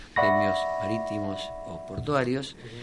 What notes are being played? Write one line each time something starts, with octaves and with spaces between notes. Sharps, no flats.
D5 E5 F#5 B5 C#6 A#6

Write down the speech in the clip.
gremios marítimos o portuarios,